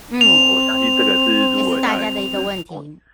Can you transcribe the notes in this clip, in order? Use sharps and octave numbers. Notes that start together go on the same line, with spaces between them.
C4 F7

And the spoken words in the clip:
嗯，哦，我相信这个是如果是大家的一个问题。